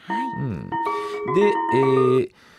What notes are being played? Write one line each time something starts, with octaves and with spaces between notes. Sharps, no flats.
E4
E4
G#4
G#4
F#4
E4
E4
E4
G#4
A4